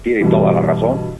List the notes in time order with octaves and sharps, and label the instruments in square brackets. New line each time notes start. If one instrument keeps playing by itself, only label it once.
[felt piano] G2 B2 D3 E3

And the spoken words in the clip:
Tiene toda la razón.